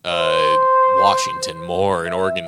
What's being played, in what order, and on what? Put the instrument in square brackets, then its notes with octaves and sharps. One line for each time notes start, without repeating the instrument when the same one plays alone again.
[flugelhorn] C5
E5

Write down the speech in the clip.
uh, Washington more and Oregon